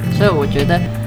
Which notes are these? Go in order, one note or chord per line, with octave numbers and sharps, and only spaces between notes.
C3 F3
D#3 G3
C3 F3